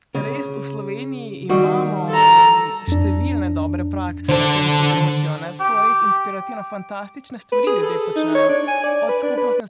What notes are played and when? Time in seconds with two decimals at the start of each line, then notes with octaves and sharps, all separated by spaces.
0.15 C#3
1.49 D#3 G3 F#4
2.10 A4 A#5
2.88 F2 D4
4.29 D3 A4 C5
5.60 G4
7.52 B4
7.67 G#4
7.83 A4
8.16 D#4
8.35 C#5
8.49 D4
8.68 G#5
8.84 D5
9.09 B4
9.23 D4
9.37 B4